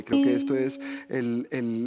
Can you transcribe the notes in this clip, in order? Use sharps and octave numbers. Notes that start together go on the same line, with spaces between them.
C#4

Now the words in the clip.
Y creo que esto es el,